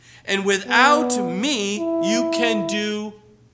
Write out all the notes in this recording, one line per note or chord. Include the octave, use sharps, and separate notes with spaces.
B3
E4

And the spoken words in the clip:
And without me, you can do